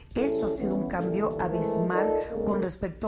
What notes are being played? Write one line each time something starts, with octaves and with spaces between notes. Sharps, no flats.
C#3 G3 C#4 E4 A4
E3 B3 C#4
A#2 D3 E3 G3 E4 A4
E3 G#3 A3 E4 A#4 C5
D#4 F4 A4 A#4 D5 D#5
C#3 G#3 A#3 B3 A4 A#4